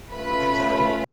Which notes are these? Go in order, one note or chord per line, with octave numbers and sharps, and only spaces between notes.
A3 C#4 F4 B4 B5